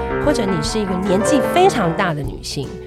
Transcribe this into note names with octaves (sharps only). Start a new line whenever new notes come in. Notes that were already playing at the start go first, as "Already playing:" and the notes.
Already playing: C2 A#4
C3
A#3
A3
D2
D2
C3
D5
D#3 C5
A3
D#3
D2